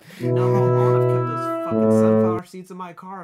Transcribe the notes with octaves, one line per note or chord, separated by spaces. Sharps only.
B2 E4
A2